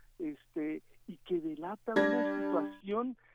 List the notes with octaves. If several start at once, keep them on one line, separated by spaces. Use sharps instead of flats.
G3 D4 G#6 A#6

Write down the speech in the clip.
este y que delata una situación